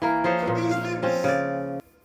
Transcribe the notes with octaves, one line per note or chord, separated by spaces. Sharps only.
E3 A#3 A#4
F3 G#4 C5 C#5
A#2
F5
F3 C4 C#4
C#3 D5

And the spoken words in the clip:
For these limbs